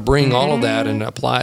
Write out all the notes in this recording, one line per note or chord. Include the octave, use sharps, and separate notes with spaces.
D3
B3
F#3
A#3
C#4